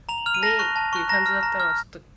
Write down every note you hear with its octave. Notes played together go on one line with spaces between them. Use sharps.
A#5 F7
F#7
F6 F7
D#7
A5 A#6
C#6 F#6
A5
C#6 F#6
A#5 A#6
F6
A#5
F6